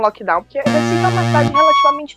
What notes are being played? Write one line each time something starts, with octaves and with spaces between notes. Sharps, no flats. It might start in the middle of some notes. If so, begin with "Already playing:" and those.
A#2
C#6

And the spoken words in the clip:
lockdown, porque Recife é uma cidade relativamente